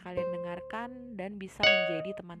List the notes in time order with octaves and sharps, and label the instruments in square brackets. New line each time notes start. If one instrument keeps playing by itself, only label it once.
[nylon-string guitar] C5
[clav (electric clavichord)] C#5 F#5 [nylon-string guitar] D#5